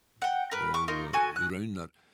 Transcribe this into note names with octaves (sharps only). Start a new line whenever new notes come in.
F#5 G5
A#4 B4
C#6 D6
D#4 F4 A#4
F#4 A4 G#5
F#6